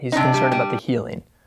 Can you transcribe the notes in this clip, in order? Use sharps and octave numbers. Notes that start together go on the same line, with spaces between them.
D#4
C3 D4
G3
G3